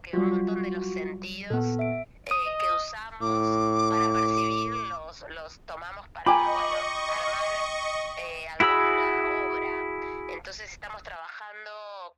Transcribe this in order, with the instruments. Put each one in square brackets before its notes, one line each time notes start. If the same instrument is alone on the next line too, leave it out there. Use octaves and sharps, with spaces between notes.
[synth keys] F#3 G3 [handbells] F4 F#4
[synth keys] A#2 [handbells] B3 A4
[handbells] E5 D7
[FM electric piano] D#6
[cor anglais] D#5
[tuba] A2 [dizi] D6
[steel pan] F4 G#5 A#5 [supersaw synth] D#5 C#6 [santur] G5 D6 [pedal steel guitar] B5
[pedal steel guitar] E4 F#4 G#4 B5 E6